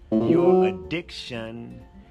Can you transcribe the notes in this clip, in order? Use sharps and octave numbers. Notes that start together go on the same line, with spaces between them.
A2
A#2
E3
F3
F#3